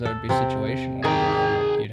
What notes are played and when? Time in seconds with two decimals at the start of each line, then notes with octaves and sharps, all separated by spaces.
0.05 A4
0.29 C3 C4
1.05 D#3 G#4 G5